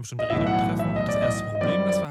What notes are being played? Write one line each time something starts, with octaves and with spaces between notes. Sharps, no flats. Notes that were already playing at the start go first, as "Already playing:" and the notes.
D#5
B1 A2 E3 E5
F#5
E5
D#5
D5
D#5
D#5
F#2 D#3 G3 C4 D5
D5